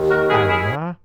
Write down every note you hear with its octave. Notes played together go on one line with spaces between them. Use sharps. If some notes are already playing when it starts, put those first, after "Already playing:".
Already playing: D#2 D#3
F#4 A#4
E4 G#4
E4 G#4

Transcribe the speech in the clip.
あるな。